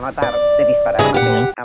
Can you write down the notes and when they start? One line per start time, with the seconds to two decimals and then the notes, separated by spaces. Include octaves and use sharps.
0.22 D5
0.99 G2 C#3 E4 G#4 D#5
1.14 G4 F#5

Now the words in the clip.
matar, de disparar a matar, a